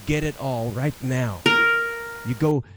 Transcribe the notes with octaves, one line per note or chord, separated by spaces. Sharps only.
A#4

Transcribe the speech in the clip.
get it all right now. You go